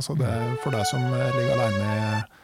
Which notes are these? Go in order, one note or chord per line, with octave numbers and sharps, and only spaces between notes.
A4
F#5
C#5
A5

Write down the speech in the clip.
Altså, det, for deg som ligger alene i,